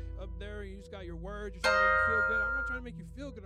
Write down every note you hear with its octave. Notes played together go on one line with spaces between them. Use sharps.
C5 D#5 A#5 F6